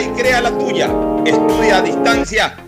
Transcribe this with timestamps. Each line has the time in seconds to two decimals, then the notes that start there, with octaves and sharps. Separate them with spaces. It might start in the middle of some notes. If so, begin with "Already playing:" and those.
Already playing: D3 F3 G#3 C4 A4
0.31 G#4
0.49 G#4
0.65 G4
0.82 D#3 G3 A#3 D#4 G#4
1.33 A4
1.58 A4
1.84 A#2 F3 A3 C#4 G#4
2.00 G#4